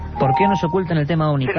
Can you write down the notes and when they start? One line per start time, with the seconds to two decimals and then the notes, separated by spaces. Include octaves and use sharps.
0.16 G#5
0.25 G5
0.34 A#5